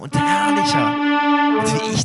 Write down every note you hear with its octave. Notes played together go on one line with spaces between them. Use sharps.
D4
D4
D4
A3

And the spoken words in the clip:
und herrlicher, als wie ich